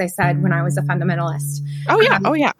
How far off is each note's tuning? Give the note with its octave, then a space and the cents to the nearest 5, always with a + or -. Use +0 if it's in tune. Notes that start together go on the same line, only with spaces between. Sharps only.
D3 -40